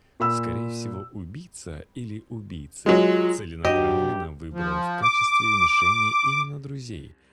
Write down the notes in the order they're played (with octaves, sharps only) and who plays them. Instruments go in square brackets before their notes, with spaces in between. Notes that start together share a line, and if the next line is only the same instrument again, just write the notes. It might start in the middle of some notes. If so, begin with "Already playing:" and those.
[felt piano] A#2 B5 E6
[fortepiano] F#3 G#3 [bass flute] F4
[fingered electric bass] F#2 D4 [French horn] F#3 [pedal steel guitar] G4 [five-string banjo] D#5
[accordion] F3
D6